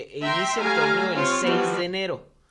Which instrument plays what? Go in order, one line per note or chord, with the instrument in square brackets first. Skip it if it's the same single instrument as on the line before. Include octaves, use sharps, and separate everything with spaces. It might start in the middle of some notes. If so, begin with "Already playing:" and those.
[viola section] E5 G5 A#5 C6
G3 A3 F5 G#5 A#5
C4 F4 C#5
E3 F3 G3 B3 F#4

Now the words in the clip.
eh, inicia el torneo el 6 de enero.